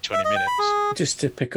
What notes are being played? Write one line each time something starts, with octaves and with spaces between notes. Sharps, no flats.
E5
D#5
G5
B5
G#4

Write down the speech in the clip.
20 minutes. Just to pick